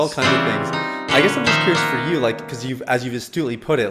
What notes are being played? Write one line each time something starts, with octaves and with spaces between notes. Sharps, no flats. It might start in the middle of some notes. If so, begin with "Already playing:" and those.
C#3 E3 G3 C4 F4
D#4
A#2 D3 C#4 B4
D#3 F3 D#4 E5 F5
A#3 B3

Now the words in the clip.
all kinds of things i guess i'm just curious for you like because you've as you've astutely put it